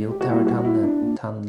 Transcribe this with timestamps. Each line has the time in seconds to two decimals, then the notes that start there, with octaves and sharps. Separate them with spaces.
0.11 G4
0.21 F#4
0.28 A#2 G3 E4
0.47 F#4
0.65 E4
0.83 D4
1.01 A#2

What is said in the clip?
jo det var tann tann